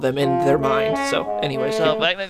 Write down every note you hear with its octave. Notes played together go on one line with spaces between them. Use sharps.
F3
A3
C#4
G#2
A3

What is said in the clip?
them in their mind. So, anyways, So. Vecna